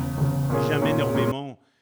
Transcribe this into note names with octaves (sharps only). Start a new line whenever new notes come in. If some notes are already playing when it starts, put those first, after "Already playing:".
Already playing: E1 E2 C#3
E1 E2 C#3
A#2 A#3 C#4 G#4
A#2 A#3 C#4 G#4
A#2 G#3 C#4